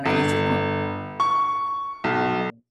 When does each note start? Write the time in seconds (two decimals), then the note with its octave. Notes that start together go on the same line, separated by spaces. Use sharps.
0.06 G1
1.20 C#6
2.04 B1